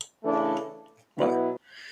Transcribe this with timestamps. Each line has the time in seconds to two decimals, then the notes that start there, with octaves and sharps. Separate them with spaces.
0.24 C#3 E3 A3 D4 A4
1.17 B2 F#3 B3 E4 B4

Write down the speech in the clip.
Vale.